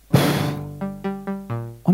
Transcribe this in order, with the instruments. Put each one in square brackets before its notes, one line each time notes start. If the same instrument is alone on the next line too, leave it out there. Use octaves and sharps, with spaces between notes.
[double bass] D3 [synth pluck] G3
[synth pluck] G2
G1
G3
G3
G3
A#2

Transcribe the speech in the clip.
Und